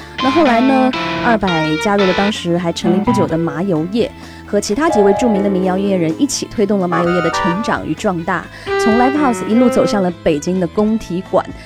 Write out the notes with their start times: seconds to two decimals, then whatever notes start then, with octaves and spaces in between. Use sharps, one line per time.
0.19 G#2 C6
0.46 A3
0.94 F3 E4
1.48 A#4
2.00 A4 B4
2.85 G#3 F#4 D5 F#5
3.07 G2 B2 G5 B5
3.30 B4
4.88 D5 D#5 F5 G5 G#5
5.35 D#4 G#4 C5
6.91 C#4 E4 F#4 G#4 D5
7.06 D#5 F#5 F6
7.33 G4 B4 D5 G5 A#5
7.52 D4
8.68 G4
9.19 F#3
9.54 C4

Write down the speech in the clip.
那后来呢，二百加入了当时还成立不久的麻油叶。和其他几位著名的民谣音乐人一起推动了麻油叶的成长与壮大，从 Live House 一路走向了北京的工体馆。